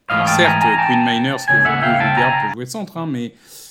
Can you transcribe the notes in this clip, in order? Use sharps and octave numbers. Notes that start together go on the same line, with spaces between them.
G#2 E3 A3 D#5 F5
G5 A5
G#5 A#5
G#5 A#5
G5 A5
D#2 C#3 G#5
E5 F#5
F5 G5
G5 A5
G#5 A#5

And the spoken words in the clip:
alors certes, Queen Miners, qui aujourd'hui joue garde, peut jouer centre, hein, mais